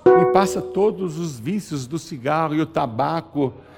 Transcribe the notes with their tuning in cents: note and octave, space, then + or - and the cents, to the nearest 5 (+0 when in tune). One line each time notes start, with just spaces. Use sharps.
F#4 +0 B4 +0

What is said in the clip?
Me passa todos os vícios do cigarro e o tabaco.